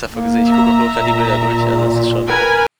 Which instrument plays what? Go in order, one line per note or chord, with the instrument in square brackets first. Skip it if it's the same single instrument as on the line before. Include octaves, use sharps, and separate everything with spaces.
[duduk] A#3
[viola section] E5 A#5
[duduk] A#2
[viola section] A#4 B4 G#5